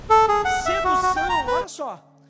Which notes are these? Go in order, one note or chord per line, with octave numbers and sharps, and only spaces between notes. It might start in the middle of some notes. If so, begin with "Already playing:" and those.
A4
G#4
F#5
E5
F#4
F#4
G5
A#5
B4